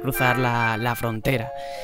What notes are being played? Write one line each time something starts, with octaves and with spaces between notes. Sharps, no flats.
G3 C4 G4 G5
G5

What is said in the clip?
cruzar la, la frontera.